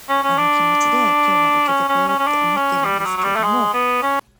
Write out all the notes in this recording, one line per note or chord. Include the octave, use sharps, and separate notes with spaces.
C#4
C#4
D4
C#4
C#4
C#4
C#4
D4
C#4
G3
G3
F#3
F#3
G3
A3
G#3
B3
C#4